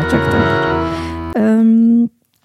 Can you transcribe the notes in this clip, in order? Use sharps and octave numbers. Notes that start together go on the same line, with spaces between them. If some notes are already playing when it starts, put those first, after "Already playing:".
Already playing: E2 F#4 A#4
C#3
E3
E2
E2